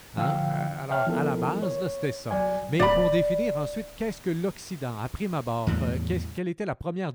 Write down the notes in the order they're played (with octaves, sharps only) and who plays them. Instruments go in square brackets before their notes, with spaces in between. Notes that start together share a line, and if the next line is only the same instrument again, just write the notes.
[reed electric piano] D3 F3 F5 G5 E6
C#5 E5 G5 A5 F6
F3 B3 E4 A4 A#4
C#5
C2 F#3 D5 G#5
[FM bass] D1 [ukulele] D5 B5
[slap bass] E2 A2 G3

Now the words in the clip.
Hein? Alors, à la base, là, c'était ça. Mais pour définir ensuite qu'est-ce que l'Occident, à prime abord, euh, quelle était la première